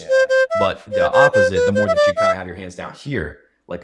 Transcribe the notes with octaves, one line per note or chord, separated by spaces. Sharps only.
C5
C5
E5
C5
C5
C5
B4
C5
E5
D5
E5